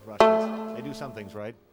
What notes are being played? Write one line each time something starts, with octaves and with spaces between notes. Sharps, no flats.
A3